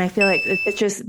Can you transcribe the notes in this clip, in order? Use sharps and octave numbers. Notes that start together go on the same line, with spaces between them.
E7